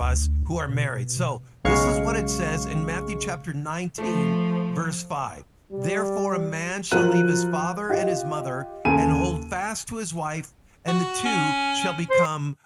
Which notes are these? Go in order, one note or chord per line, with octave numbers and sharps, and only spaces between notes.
D2
B2
B1 C#3 F#3 G#3 F5 C#6
F3 A3
G3
F3 F#3 A#4 F5 F#6 D#7
F4 G4 D#5
D#2 C#3 A4 G#5 D#7
F#4
C#4
C5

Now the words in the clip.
us who are married. So this is what it says in Matthew chapter 19, verse 5. Therefore, a man shall leave his father and his mother and hold fast to his wife and the two shall become